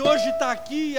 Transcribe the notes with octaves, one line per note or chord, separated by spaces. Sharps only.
E5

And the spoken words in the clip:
hoje está aqui e